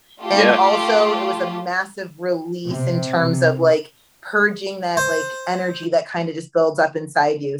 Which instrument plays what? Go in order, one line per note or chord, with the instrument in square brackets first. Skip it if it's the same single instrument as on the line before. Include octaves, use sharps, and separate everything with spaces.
[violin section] A3 F4 G4
[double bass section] C3
[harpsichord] C5